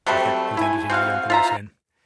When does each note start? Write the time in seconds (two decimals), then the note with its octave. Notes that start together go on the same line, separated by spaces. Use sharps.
0.06 F#3 G3 A3 C4
0.57 E4 G#5
0.90 C4 F#4 F5 F#5
1.30 F4 E5 A#5